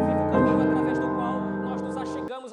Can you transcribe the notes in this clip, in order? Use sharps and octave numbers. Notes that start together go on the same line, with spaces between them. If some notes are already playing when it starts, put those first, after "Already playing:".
Already playing: F2 D3 G#3 B3 D#4 D#5
C2 C3 D#3 B3 D#4 C5